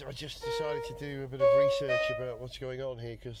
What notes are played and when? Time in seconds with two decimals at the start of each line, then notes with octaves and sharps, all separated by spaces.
0.42 A#4
1.41 C#5
1.89 D#5